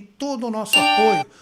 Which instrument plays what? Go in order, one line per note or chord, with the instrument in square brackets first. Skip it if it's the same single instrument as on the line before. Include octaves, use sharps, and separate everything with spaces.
[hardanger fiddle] D4 G5 [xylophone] F7